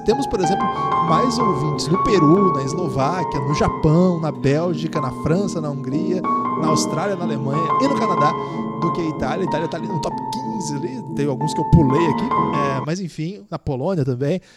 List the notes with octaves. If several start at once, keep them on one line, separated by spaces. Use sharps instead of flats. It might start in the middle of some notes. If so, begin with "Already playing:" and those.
Already playing: D#2 C#3 G5 G#5
C#3 F#3 G#5
D#2 G5
C6
C#3 F#3 C#6
C6
D#2 C#6
C#3 F#3 C6
C3
C#6
E3 G3
C#6
C3 C#6
E3 G3
C3 C6
A#5
E3 G3 B5
C6
C3 C6
E3 G3
B2
G3 A#3 D#4
B2 C6
G3 A#3 D#4
B2
G3 A#3 D#4
B2 C#6
C6
G3 A#3 D#4
C6
C#3
E3 A3
C#3 C#6
C6
E3 A3 B5
C6
C#3 C6
E3 A3
C#3 C6
E3 A3
C3 A#5
E3 A3
A#5
C3 A5
E3 A3
C3
E3 A3
C3 A5
E3 A3
C6
B5
D#2 A#5
C6
C#3 E3 G#3 B3 B5
C#6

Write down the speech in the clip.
Temos, por exemplo, mais ouvintes no Peru, na Eslováquia, no Japão, na Bélgica, na França, na Hungria, na Austrália, na Alemanha e no Canadá do que a Itália. A Itália está ali no top 15 ali, tem alguns que eu pulei aqui, é, mas enfim, na Polônia também.